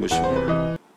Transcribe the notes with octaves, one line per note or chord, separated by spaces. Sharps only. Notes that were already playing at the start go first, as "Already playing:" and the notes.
E2 F#5
C5
C3
B4
E3 D#5